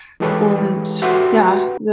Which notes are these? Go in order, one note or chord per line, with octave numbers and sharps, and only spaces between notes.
E3 G#3 G4 A4 B4 C#5
F#4 G4 B4 E5 G5 C6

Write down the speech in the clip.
Und ja,